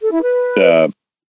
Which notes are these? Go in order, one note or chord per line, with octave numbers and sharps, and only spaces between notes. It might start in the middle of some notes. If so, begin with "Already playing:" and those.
A4
E4
B4